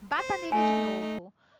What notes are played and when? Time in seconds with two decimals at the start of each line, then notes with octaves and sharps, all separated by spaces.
0.17 C5
0.52 A3 D#4 G#5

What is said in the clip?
Bata nele de novo.